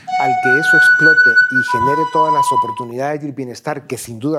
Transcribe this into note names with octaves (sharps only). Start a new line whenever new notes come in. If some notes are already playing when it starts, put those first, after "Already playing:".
F#5
F#6
B5